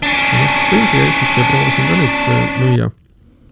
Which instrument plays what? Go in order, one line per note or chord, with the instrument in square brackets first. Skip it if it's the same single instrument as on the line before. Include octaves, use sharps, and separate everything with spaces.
[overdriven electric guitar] C#4 D4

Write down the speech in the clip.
ja ma siis tõin siia Eestisse ja proovisin ka neid äh, müüa